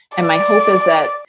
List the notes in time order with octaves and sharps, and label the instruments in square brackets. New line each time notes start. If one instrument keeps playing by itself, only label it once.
[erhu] D5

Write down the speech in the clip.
And my hope is that